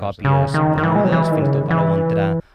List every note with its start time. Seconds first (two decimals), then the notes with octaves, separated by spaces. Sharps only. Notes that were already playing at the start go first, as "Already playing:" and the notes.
0.24 C#3
0.54 D#3
0.77 D#3
0.83 E3
0.96 G#3
1.04 F#3
1.12 E3
1.32 D#3
1.42 C#3
1.70 E3